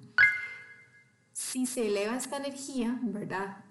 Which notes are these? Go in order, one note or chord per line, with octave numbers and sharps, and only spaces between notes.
F#6 G#6 C7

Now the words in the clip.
Si se eleva esta energía, ¿verdad?